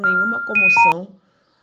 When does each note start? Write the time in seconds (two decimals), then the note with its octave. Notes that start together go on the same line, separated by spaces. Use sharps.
0.04 F6
0.55 D#7
0.77 A#5